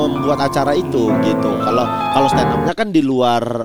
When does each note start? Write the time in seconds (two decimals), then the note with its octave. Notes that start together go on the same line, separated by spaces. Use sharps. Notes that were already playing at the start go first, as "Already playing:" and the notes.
Already playing: F1 F2 D3
0.16 D6
0.25 C#6
0.31 C6
1.08 A2 E3 A3 C4 E4 C#6
1.39 D6
1.60 E6
1.70 D#6
1.86 A5
2.00 G#5
2.11 A5
2.22 G#5
2.31 E1 D#2 D3 G3 A#3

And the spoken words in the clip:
membuat acara itu Hmm. gitu. Oh. Kalau kalau stand up-nya kan di luar